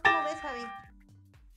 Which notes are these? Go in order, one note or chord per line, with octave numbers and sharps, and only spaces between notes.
G5 D6 A6 A#6 E7